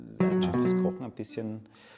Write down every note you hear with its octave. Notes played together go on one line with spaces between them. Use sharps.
F#3
F#3
F2
B2
F#3